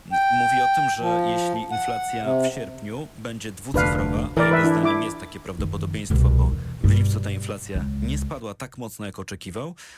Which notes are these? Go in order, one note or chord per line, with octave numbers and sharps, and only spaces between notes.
G5
F3
F#5
C3
F1 D2 D4 B4 F5
E3 A#4 D5
B4 E5
D4 E4
E4 D6
F#1 D#3
C2 B2
E2
G2 B2
C#2